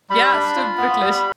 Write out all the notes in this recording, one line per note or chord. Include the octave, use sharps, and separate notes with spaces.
G3 B5
D4
F4
B3
G3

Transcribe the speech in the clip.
Ja, es stimmt, wirklich.